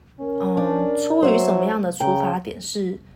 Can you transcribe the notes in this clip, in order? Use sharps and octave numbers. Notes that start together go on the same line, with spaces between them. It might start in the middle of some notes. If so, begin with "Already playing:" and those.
C#4 A#4
D4
F#3 C5 E5
C#3 G5 A#5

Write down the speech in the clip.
嗯，出于什么样的出发点是